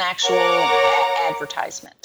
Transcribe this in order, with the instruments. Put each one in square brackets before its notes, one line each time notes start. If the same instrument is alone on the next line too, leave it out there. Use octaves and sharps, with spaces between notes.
[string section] A#4 C#5 F#5 A#5 D6